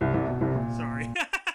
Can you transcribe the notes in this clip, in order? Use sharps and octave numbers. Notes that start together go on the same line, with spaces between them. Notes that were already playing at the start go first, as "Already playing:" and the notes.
C2 C3
C2 C3
B2
C2 C3
A#2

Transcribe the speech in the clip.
sorry